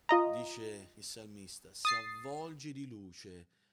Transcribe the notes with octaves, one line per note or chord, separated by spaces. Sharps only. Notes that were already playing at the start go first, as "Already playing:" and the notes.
F4 D#5 A#5
D#6 A6 C7